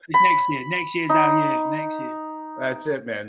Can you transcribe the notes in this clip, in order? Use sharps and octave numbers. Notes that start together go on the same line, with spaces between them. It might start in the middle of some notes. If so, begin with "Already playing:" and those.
B5
D#4